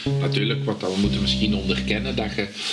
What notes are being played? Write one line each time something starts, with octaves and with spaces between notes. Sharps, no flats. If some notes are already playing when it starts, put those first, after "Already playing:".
C#3
C2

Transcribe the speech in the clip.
Natuurlijk, wat we moeten misschien onderkennen, dat je